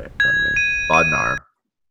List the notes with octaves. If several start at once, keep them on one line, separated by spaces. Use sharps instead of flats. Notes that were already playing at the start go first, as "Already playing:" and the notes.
G#6
D#7
D#7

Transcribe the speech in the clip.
it in front of me. Bodnar,